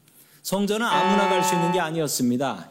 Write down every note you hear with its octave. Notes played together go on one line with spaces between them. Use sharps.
F#3 A5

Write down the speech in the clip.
성전은 아무나 갈 수 있는 게 아니었습니다.